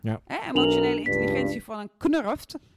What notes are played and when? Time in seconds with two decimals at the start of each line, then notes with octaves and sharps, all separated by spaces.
0.55 B1 D4 A#4 F7 F#7
1.06 C#2 G2 B6